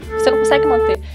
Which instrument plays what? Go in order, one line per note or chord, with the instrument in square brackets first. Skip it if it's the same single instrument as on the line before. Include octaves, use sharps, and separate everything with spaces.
[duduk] A4